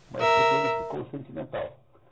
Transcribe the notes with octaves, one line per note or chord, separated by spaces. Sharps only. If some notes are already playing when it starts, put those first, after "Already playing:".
A#4 E5